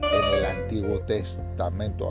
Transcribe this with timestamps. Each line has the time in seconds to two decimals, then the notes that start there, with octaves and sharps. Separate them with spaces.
0.03 D5
0.13 D#5
0.22 D5
0.32 C#5
0.42 B4
0.83 A#4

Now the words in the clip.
en el Antiguo Testamento